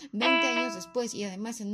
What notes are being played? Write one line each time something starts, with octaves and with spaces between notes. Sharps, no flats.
E4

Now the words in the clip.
20 años después y además en